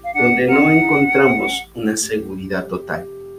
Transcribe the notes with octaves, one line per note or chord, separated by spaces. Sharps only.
F5
D4 F#5
F4 A#4 F#5
D#4
F#4 A4
C#4